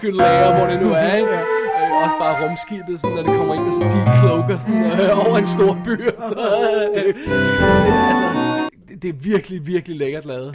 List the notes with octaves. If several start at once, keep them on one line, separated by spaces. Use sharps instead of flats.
C#2
A4 B4
G5
D#4 A#5
F5
B4
G4
F4
G#2
B2
A3 A#3
F3 D#4 F4 G4
G#4
G2 C3 B4
F1 E2 G#2 G3 A4
A3 B3 C#4 F#4 A5
B2 D#4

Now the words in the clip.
secret lair, hvor det nu er, ikke? Ja. øh, også bare rumskibet, sådan, når det kommer ind, og så decloaker sådan, øh, over en stor by. noget. det, det, altså, det, er virkelig, virkelig lækkert lavet.